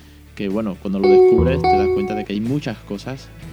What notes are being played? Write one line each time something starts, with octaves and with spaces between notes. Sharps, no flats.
F#4
E2
F#4